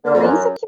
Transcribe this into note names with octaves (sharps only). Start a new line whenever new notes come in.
D3
F2
F#2